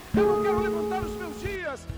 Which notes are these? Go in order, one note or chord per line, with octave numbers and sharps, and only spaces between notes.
A3 G#4